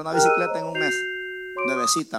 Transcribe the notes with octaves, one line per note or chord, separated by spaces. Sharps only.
G4 A#4 G5 A#5 F6 F#6
G#4 D#5 E6 F#6 D#7
C5 C#5 D#5 A#5
F#4 G6 C7 F7
F#4 C#5 C6 D6 D7
D6 D#6